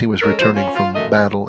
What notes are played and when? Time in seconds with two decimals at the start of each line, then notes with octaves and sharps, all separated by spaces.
0.21 G#3 C#4 A4 A#4
0.39 A#2 F3 F#3 E4 C5
0.54 C#4 F4
0.74 F4
0.94 F#2 A3 D#5